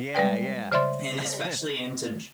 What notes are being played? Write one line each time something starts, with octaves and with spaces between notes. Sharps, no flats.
G3 G#3 B4 D5 G5
C#3 C5 D5 E5 C6 A6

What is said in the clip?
Yeah, yeah, and especially into